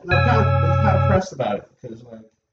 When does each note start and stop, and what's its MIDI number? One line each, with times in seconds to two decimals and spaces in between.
0.11 1.16 42
0.11 1.16 48
0.11 1.16 73
0.11 1.16 80
0.11 1.16 88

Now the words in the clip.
And I'm kind of, I'm kind of pressed about it because like,